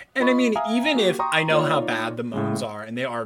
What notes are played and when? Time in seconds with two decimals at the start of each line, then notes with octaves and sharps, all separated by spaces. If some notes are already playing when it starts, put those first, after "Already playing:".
0.20 F4 D#5 B5 C#6
0.55 E5 F5 G#5 A#5 D#6
0.94 A#3 F#4 G4
1.19 G5 A#5 C6 C#6 D#6
1.50 A#3 D#4 F4 C#5 D5
2.34 A2 C#3 G#3